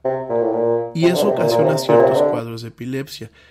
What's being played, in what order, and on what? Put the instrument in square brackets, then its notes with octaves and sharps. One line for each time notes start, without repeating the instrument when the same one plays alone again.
[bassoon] C3
A#2
A2
A#2
C3
D3
A#2
C3
A#2
A#2
C3
A#2
C3
D3